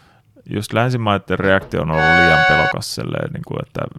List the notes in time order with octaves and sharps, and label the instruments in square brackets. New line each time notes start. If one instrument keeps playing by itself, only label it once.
[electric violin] C#5 F#5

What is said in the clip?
just länsimaiden reaktio on ollut liian pelokas silleen, niin kuin, että